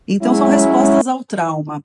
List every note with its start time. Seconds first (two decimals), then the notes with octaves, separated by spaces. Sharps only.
0.19 F#3 G#3 C#4 E4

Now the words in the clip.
Então são respostas ao trauma.